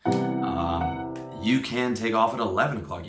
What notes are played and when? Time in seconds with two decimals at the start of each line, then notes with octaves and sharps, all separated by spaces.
0.05 C2 C3 E3 G3 B3 F#5
0.81 F#5